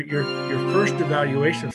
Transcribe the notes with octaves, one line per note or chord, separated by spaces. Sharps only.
C#3 G3 C4 F4 F6
E6
F5
A#2 G#3 E4 G#5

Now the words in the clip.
your, your first evaluation of